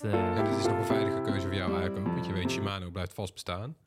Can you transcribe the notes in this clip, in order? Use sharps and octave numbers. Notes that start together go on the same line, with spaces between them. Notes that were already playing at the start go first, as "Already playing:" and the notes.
Already playing: D4
A#3 F4 A4
E4 G4
C3
G4
F4 A4
C3 E4 G4
C4
G3
F2
C3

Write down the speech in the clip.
eh, En het is nog een veilige keuze voor jou eigenlijk ook. Want je weet, Shimano blijft vast bestaan.